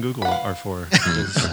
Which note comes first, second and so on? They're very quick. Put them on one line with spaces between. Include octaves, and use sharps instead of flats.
B5 F#5 B4 F5